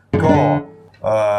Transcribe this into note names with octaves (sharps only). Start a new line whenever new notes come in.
D3
E3
C3
D4
D3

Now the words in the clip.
ก็เอ่